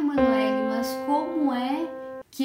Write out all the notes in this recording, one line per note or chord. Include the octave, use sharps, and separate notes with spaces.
C4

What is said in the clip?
Manoel, mas como é que